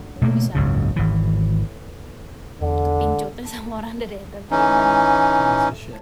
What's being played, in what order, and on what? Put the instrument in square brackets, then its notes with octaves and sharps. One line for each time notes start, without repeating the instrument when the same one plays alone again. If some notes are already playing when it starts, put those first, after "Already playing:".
[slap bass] B2 A3 A#3
F#1 C#2 G#2 C#3
G#1 E3
[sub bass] E2 [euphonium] D3
[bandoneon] E3 C#4 D#4